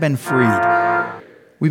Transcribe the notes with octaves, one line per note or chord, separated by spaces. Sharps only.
A2 F3 A#3 F4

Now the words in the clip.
been freed. We've